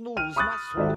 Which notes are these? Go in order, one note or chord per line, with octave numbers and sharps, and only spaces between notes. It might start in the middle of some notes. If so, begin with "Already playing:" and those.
G5 F6 D#7
B5 C#6 D#6 F6 F#6 A6
G#1 A4 D5 E5